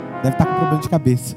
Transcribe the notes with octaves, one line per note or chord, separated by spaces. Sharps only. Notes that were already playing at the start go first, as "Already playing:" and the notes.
Already playing: C3 F3 G#3 B3 E4
F4
C3 D#3 G3 F#4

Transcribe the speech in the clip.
Deve estar com problema de cabeça.